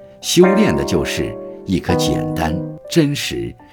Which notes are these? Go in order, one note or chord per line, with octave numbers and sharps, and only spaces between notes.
G3 D#4 F4 C#5
D#3 B3 B4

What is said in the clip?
修炼的就是。一颗简单、真实、